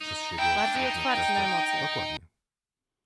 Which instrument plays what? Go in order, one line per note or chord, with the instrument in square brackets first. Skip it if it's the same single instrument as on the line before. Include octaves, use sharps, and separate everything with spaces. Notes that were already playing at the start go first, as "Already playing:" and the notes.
Already playing: [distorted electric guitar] D#4
[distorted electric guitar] E4 [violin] G5
[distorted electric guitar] D4
D#4
[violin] G5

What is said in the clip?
przez siebie. Bardziej otwarci na kwestiach. emocje. Dokładnie.